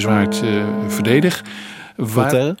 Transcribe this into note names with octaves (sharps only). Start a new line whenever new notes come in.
A2 G#3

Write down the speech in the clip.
zwaard eh, verdedig. Waar, Voltaire?